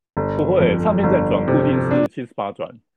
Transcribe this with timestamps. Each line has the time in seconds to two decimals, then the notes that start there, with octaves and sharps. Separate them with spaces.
0.17 G1
0.60 F2
1.03 G1
1.48 C3
1.91 D4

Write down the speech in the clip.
不会，唱片在转固定是七十八转。